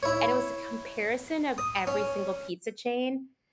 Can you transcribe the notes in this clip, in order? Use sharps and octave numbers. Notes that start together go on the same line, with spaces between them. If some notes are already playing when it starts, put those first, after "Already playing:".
E4 C#5
D#6
C#4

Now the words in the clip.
And it was a comparison of every single pizza chain